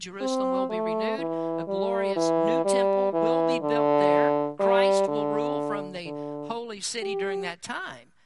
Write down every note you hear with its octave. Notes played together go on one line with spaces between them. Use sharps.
C4
A3
E3
G3
E3
G3
E3
D3
G3
D3
D3
G4